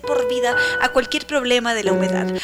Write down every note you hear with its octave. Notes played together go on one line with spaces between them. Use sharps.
B4
F#6
F#3